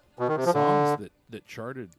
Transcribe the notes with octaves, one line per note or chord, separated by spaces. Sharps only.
B2
D#3
C3
F3
D3